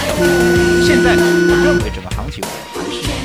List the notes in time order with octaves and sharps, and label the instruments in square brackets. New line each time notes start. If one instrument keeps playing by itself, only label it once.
[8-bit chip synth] F3 F4 F#6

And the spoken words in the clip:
现在我认为整个行情还是